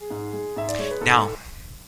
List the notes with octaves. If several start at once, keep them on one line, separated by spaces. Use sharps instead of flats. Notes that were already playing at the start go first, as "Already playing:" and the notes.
Already playing: G#4
G#2
G#3
G#2 E5
D5
G#3 C#5
B4
G#2 A4